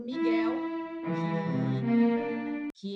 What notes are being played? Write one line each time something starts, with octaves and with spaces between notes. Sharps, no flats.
E4
E4
E3
C3
A#3
D4